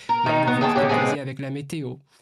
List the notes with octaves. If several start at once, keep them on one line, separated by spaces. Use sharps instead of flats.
A#4
D#3 D#4
B3
G#4 G5 A5
D3 C#4 G4
G#3 B3 C4 G#4